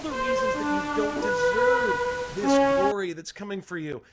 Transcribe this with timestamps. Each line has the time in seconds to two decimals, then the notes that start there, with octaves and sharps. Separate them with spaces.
0.12 C5
0.55 D4
1.23 B4
2.45 C#4